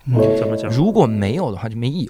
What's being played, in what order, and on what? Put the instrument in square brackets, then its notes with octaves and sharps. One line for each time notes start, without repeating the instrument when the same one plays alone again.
[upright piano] B2 A3 E4 A4 C#5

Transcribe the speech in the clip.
嗯，怎么讲？如果没有的话，就没意义。